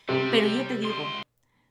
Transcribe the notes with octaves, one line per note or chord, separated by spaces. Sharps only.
C3 G3
C#2 C6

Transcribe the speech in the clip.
pero yo te digo,